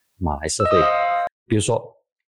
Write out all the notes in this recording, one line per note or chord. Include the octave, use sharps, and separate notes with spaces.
E6
D#5
D#6
C5
F5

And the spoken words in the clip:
马来社会。比如说，